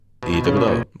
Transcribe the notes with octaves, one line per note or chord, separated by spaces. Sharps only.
B2
B2
C#3
B2
A#2